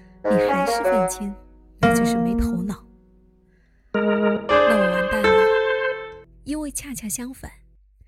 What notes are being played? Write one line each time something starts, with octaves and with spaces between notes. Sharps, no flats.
G#2
C#4
A#3
F#3
A#3
G#3 A#4
D4 G#4 C5 D5
A4